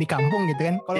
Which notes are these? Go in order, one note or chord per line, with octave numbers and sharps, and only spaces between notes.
A4
A#5
G#5
F5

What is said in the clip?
di kampung gitu kan. Kalau